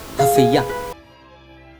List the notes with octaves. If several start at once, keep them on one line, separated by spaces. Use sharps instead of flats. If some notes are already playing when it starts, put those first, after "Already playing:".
G#4 F5
G#4
B4
B4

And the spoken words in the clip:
הפייה.